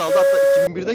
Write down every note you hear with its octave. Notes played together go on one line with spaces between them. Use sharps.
C#5